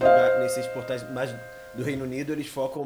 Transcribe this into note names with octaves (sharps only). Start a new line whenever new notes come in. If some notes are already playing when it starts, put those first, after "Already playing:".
C5 D#5 F5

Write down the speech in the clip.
lugares, nesses portais mais do Reino Unido, eles focam